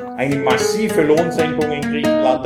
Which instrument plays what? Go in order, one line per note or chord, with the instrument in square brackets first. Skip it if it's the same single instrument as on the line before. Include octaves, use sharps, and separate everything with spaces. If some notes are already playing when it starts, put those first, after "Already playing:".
Already playing: [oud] B3
A3
A3
G#3
G#3
B3
B3
B3
A#3
[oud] A#3 [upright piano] D#4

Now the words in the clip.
eine massive Lohnsenkung in Griechenland.